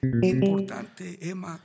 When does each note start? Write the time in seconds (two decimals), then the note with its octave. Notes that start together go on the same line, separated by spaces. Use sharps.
0.03 C3
0.13 A#2
0.23 F#3
0.32 C3
0.42 G3